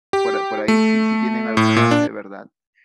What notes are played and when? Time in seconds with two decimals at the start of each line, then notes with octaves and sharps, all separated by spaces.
0.13 G4
0.68 A3
1.57 A2
1.76 A#2
1.91 D4